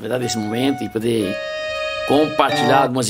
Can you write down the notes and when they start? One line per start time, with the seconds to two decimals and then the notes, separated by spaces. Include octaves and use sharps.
0.22 F#5
1.21 C#5 D#5
1.74 C#5
2.49 D3 C#4 D5 G5 A#6